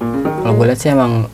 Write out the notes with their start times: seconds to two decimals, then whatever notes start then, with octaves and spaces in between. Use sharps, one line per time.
0.01 A#2
0.14 C#3
0.25 D#3
0.37 F#3
0.50 G#3